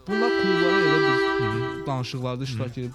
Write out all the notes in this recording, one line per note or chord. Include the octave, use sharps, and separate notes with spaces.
E4 G4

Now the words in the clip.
Bunlar klublara elə bir danışıqlarda iştirak edir.